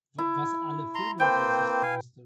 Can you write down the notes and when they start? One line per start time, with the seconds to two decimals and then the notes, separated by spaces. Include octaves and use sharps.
0.18 E4
0.95 A#5 C6
1.20 A#3 C4 B4 C5 G5
1.83 F5 G#5